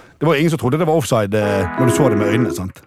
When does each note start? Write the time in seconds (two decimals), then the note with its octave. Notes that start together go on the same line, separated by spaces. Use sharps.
1.41 E3 G#3 B3 A4 G#5 D#6
1.78 C4 E4 F4 G#4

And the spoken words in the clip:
det var ingen som trodde det var offside eh, når du så det med øynene. sant?